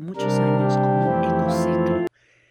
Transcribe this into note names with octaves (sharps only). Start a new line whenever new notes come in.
C3 G3 D4 A#4
G4
F2 E3 A3 C4 E4
F4